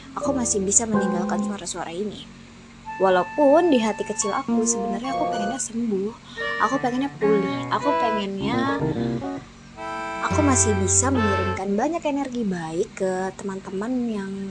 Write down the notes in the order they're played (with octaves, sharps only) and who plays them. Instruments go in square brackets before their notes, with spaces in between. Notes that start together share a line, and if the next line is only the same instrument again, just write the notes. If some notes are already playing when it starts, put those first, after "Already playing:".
[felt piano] E2 D5
[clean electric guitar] G#3 C5 G5 [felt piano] F#4 B4 G#5
[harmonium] A5
[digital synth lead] C#6
[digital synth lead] A#3 [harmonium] F4
[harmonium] B2 F3 A#3 [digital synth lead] C#6
[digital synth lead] F#6
[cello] A#4 D5
D3
F3 C#4
B2
E4 B4
[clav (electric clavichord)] C#2
A#2
A4 A#4 D5 D#5 G#5 A5
C2 D#3 A3 A#4 A5
C2 A#2
C#4 F#4 D#5
[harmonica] E4 A4 G5
[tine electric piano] F#2 [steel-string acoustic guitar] G3
[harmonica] A3 C4 [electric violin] A4